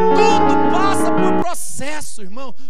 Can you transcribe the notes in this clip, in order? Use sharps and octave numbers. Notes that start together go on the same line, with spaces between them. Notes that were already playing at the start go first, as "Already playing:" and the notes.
Already playing: F#3 A4
C#4
G#4
G#2
G#4
C#4
C#4
G#2
G#2
F#3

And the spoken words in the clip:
Tudo passa por processo, irmão.